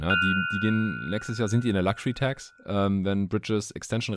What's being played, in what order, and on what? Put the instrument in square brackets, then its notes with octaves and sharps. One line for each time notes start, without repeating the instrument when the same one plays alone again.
[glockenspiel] F6 F#6 D#7 F7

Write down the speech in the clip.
Ja? Die, die gehen, nächstes Jahr sind die in der Luxury Tax, ähm, wenn Bridges Extension